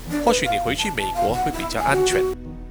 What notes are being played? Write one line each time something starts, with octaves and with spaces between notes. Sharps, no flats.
D4
B4
F5
A5
A5
F5
F#5
E4
G#5
F#4
F#4